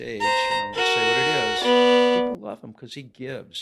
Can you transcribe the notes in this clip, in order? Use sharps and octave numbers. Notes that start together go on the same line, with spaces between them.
C5 A#5
F#4 A#4
B3 D5